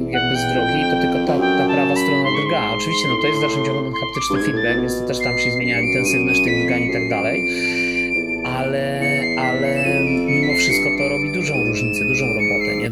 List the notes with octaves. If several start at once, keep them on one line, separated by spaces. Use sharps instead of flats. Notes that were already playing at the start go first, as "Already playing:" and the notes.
Already playing: E2
F#5
G5
F2
F2
F#2 G5
A5
B5
G#2 C6
C#6
C6
A2
C6
D6
G2
G#6
G#2
A2 A6
A#2
B2
C7
F#2 C7
G2 C#7
F#2 D7
G2
F#2 D#7
D#7
F2 B6
C#7
F#2 C7
D7
F2
E2
E2 C#7
C7
B6
C#7
E7
F2 D#7
D7
C#7
B6
C7
G2 C#7
D7
D7
G#2 D#7
E7
D#7
D7
C#7
C7